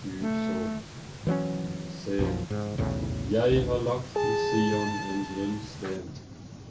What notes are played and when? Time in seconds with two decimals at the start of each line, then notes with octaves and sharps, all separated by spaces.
0.21 A3
1.27 E3 F#3 A#3 C#4
2.19 B1 F#2 F3
2.51 G#2
2.78 B1 E2 A2 C#3
3.51 A1 D2
4.16 G#4 A5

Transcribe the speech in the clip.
Gud så, se, jeg har lagt i Sion en grunnsten,